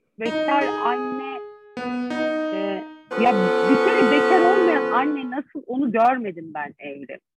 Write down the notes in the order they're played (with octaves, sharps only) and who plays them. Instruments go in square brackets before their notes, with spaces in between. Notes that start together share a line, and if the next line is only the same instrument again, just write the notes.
[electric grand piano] D#4
G#4
B3
D#4
[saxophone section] F3 B3 C#4 A4 B4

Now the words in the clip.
bekar anne e, ya bir kere bekar olmayan anne nasıl onu görmedim ben evde.